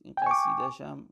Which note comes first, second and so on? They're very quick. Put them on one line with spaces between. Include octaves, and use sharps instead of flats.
G5 G#5 C#6 D6